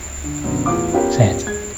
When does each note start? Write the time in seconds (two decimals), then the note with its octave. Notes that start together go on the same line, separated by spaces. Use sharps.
0.24 D3
0.44 F#2 B2 D3
0.66 E2 A2 F4 D6
0.93 B3 C#4 F4 G4 A#4 B4
1.46 G#3 G#6